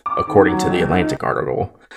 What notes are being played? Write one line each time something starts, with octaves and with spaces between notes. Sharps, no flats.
D6
D#3
F#3
F2
D#4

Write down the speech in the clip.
according to the Atlantic article,